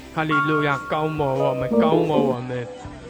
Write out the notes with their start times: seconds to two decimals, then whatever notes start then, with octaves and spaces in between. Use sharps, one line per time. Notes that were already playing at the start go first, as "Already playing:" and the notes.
0.31 C#6 F6
1.36 B4 D#5
1.71 A3 A#3 A#4 D5
1.92 D#4 F4 G#4 A4 B4
2.14 A#3 B3 D4 G4 C5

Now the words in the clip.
哈利路亚，高摩我们，高摩我们。